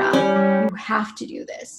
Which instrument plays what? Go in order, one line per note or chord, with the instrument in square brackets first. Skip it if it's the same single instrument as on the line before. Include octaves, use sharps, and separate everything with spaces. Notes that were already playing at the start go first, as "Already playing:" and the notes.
Already playing: [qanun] E4 G4
[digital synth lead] G3 [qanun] C#4
[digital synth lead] G3